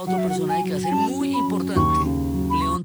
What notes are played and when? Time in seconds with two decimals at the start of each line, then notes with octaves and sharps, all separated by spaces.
0.07 F#3 F#5
0.18 E5
0.29 F#5
0.35 F#4
0.49 G#5
0.63 F#3
0.84 G#5
0.91 C#4 A5
1.20 C#4
1.34 B5
1.47 F#3
1.76 D#2 C#6
2.05 C#3
2.33 F#3
2.50 B5
2.62 C#6